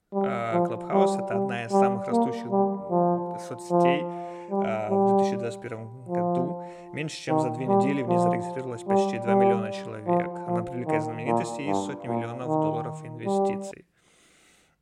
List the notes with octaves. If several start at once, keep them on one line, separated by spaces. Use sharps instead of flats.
G3
F3
G3
G3
G3
A#3
G3
F3
F3
G3
G3
F3
D#3
G3
F3
G3
G3
F3
F3
D#3
A#2
G2
A#2
D#3
G3